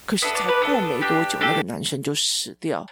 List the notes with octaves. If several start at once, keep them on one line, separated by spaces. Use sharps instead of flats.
B3 D4 A4 E5
D5
B4
B3 D4 A4
D4 G4
D4 G4 A4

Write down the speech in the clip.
可是才过没多久，那个男生就死掉。